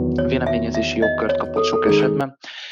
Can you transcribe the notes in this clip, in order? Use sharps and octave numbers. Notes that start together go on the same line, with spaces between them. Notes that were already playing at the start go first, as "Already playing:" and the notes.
Already playing: E2 D#3 F#3 B3
C#5
E5
E5
D#5
C#5
A4
A4
D#3 G#3 D#4 G#4